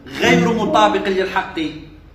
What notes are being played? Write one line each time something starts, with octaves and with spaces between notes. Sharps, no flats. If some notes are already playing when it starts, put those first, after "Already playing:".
G#2 F3 A#3 F4
D#4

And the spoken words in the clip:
غير مطابق للحق